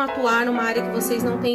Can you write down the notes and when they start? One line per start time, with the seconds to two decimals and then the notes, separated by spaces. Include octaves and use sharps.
0.07 A4 B4 C5 E5 G#5 A#5
0.31 G3
0.52 E4 B4 D#5 F#5
0.76 F#3 G#4 B4 D5 E5
0.96 G#3 A3 B3 C4 F#4 G4
1.18 F2 A#2 F#3 B3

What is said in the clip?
atuar numa área que vocês não têm